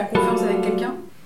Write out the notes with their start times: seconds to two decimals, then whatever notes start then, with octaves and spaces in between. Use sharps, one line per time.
0.15 F#3 G3 A3 F4 F#4 A4 A#4 B5